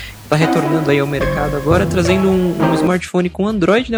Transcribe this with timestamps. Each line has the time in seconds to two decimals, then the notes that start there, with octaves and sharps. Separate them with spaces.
0.41 C4 C#4 E4 D#5 F#5
0.65 E4
1.20 G1 C5 C6 C#6 G#6
1.71 F2 A#2 E3
2.05 C#5 E5 G#5
2.60 D#3 G#3 C4 D#4 G4 C5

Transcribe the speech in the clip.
está retornando aí ao mercado agora, trazendo um, um, smartphone com Android, né?